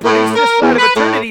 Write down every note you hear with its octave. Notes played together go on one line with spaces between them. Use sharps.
A2
A#4
E2
B4
A2